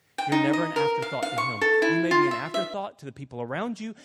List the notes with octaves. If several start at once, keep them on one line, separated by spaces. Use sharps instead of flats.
G5
D#4
D#5
A#4
F5
F5
C#6
A4
E4
F4
E5
E5